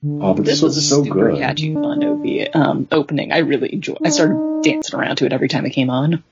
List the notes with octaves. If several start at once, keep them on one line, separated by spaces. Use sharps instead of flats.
D3
D#3
D4
D4
D#4
D4
D#4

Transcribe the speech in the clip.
Oh, but this so, was a so super good. catchy, fun OP um, opening. I really enjoyed. I started dancing around to it every time it came on.